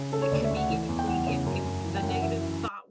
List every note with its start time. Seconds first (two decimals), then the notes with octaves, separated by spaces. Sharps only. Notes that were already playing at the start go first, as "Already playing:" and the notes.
Already playing: C#3
0.13 C#3 A4
0.22 C#5
0.31 D2 D5
0.44 E5
0.51 D2
0.57 F#5
0.70 E3
0.89 E2
0.99 G5
1.08 E3 F#5
1.27 C#3
1.46 F#2
1.65 F#2
1.84 E3
1.96 G5
2.02 F#2
2.09 F#5
2.21 E3 E5
2.41 E3